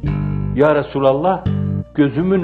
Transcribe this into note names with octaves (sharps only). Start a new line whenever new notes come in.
G1 G2 D3
G2 D3 G3